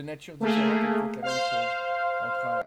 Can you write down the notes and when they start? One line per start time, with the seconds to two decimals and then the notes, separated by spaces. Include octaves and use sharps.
0.40 A3 A#3 G#4
1.22 C5 F5